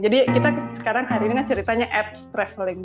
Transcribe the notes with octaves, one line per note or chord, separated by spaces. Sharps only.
A#2
A2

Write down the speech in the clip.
Jadi kita sekarang hari ini kan ceritanya apps traveling.